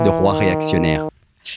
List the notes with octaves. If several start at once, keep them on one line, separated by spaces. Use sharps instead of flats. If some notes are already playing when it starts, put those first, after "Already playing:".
Already playing: E3
D#3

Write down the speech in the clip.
de rois réactionnaires.